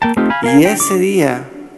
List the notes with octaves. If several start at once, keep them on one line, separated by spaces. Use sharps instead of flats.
A#3 G5 A5
A3 C4 D#4 F4 G4
F5 G#5 B5
A#4 F5 G#5
G5
D6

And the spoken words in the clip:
Y ese día